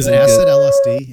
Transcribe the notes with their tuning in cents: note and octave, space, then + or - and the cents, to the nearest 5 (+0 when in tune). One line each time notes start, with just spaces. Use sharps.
C#5 -5